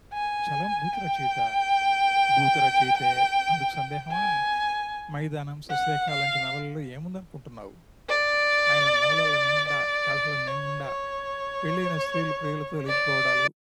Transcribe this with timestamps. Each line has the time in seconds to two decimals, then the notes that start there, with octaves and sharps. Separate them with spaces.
0.13 G#5
0.93 G5
4.11 G#5
5.70 F#5
6.10 F5
8.09 D5
9.68 D5
10.47 C#5
10.88 C#5
12.87 D5